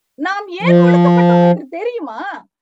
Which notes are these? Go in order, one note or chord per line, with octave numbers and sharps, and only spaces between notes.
F3